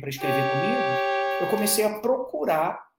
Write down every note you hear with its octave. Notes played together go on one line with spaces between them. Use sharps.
G4 C#5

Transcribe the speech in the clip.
para escrever comigo, eu comecei a procurar